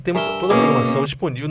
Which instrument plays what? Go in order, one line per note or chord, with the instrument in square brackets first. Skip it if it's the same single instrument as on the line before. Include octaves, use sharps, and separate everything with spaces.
[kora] G2 A#4 E5 [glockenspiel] G#5 G7
[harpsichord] B2 [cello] A#3 C#4 [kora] G#4 A#4 [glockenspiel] D6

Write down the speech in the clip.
temos toda a programação disponível